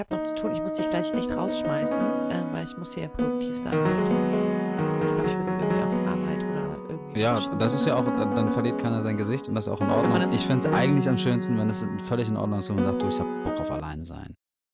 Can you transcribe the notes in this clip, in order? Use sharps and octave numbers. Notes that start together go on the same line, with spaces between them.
D#4
D#4
D#4
B3
D#4
D#4
D#4
B3
C#4
B3
B3
D#3
F#3
G#3
B3
G#3
D#3
D#3
F#3
F#3
G#3
F#3
B3
C#4
B3
C#4
B3
C#4
B3
C#4
B3
C#4
B3
C#4
B3
G#3
C#4
B3
G#3
F#3
D#3
F#3
B3
G#4
D#4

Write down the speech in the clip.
habe noch zu tun. Ich muss dich gleich echt rausschmeißen, äh, weil ich muss hier produktiv sein heute. Ich glaube, ich würde es irgendwie auf Arbeit oder irgendwie. Ja, das ist ja auch, dann, dann verliert keiner sein Gesicht und das ist auch in Ordnung. Ich finde es eigentlich am schönsten, wenn es völlig in Ordnung ist, wenn man sagt, du, ich hab Bock auf alleine sein.